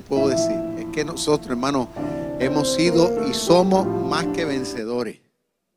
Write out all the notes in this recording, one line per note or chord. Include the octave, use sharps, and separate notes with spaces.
A#1 A2 E3 E4 E5
D2 C3 E3 D4 D5
C4 C5
A#3 A#4
A3 A4
G3 G4
A1 A2 F3 G3 F4
D4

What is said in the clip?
puedo decir, es que nosotros, hermanos, hemos sido y somos más que vencedores.